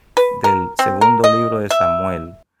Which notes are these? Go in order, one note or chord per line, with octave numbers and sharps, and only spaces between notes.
B4
A#4
C4
A#4
D#5
E5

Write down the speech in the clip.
del segundo libro de Samuel,